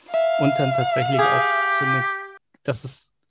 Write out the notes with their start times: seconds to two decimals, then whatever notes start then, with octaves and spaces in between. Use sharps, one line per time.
0.14 E5 F5
1.19 G4 G#4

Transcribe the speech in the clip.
Und dann tatsächlich auch so eine, dass es,